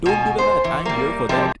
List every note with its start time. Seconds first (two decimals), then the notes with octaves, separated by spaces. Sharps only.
0.06 B2 G#5
0.38 C5
0.64 E3
0.85 G3 A#3
1.29 C3 F3 G3 G#3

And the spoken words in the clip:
Don't do the math, I'm here for that.